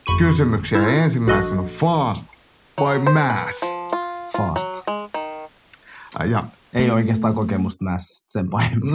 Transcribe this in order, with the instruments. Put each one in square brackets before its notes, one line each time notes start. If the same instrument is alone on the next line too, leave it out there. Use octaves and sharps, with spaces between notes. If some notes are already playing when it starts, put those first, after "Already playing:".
[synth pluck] G1 F2 B5 C#6 D#7
E4 F4
A#1 F#4 A4 D#5 F#6
[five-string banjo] F#3
C5
B4
F3
F4
F4
F#3
G#3
D#3
[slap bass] A3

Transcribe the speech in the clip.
kysymyksiä ja ensimmäisenä on fast vai mass? Fast. Ja Ei oikeastaan kokemusta mässästä sen pahemmin.